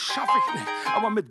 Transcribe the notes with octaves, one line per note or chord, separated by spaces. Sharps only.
G4 G#5 C6
C4 G#5 C6
D#4 G5 A#5
G#4 G5 A#5
C4 G#5 C6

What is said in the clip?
schaffe ich nicht. Aber mit